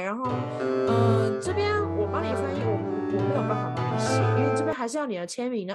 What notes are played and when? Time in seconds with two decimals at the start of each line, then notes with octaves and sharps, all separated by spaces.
0.25 C3
0.29 B2 D3
0.59 C3
0.87 A2
1.45 F#2 D3
1.75 E3
2.04 G3
2.18 A3
2.32 G3
2.46 F#3
2.55 A2
2.61 G2 E3
2.82 G3
2.90 F#3
3.10 A2
3.19 B2 G3
3.34 A3
3.49 B3
3.77 B2 B3
3.91 A3
4.06 A2 C4
4.21 B3
4.34 C4